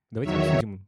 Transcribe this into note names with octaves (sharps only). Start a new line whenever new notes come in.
E2 D#3 F#3 C#5 E5